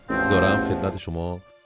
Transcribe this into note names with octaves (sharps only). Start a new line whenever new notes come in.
A1 E2 F3 C4